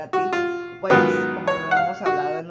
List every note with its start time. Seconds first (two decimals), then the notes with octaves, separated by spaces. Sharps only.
0.13 F#4
0.33 F4
0.90 G#2 D#3 F#3 B3 F4 B4
1.47 C#5
1.71 F#5
1.77 F5
2.06 F#4